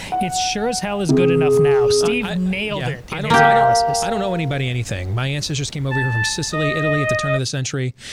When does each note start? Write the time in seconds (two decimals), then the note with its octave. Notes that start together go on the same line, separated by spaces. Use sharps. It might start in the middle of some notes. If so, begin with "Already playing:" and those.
0.12 F#5
1.09 C3 G#4
3.30 A#3 G4
5.91 A5
6.52 D#5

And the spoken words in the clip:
it sure as hell is good enough now. Steve I, nailed yeah, it in his analysis. I don't, I don't know anybody anything. My ancestors came over here from Sicily, Italy at the turn of the century.